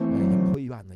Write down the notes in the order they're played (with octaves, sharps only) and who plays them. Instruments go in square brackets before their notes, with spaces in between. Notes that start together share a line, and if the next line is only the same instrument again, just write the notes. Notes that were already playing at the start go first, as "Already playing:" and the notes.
Already playing: [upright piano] E3 A3 C4
[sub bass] F#3